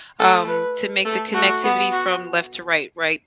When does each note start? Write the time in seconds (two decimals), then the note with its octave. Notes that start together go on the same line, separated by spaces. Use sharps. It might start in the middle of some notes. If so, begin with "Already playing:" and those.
0.20 A3 A4
0.47 B4
1.05 A3 A4
1.34 A3 F#4
1.63 B3
1.92 F#4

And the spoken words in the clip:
um, to make the connectivity from left to right, right?